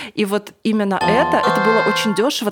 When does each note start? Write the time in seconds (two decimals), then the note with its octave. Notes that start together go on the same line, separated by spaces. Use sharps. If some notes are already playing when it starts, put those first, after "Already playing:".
1.01 E2 F3 A5 C6 A6 G7
1.43 E3 B3 C5 C#6 F6